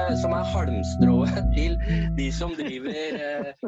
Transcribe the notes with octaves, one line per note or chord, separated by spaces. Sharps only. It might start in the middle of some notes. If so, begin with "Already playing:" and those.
Already playing: E2 E5 F#5
B2 F#3 B3
E5
E2
B2 F#3 B3
A1
E3